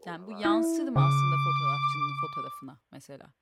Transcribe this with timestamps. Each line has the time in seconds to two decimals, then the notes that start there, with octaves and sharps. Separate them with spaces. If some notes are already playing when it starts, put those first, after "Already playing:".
0.45 E4
0.96 C#3 D6